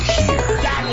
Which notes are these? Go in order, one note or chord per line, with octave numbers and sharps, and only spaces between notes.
E5
D#5
C#5
B4
A4
B4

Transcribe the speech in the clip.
here. That